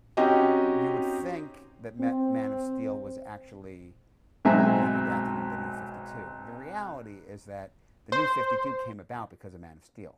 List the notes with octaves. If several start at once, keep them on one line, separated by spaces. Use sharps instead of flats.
C4 C#4 D#4 F#4 G4 D#5
C4
B1 G#2 C4 E5 G#5 A#5
C5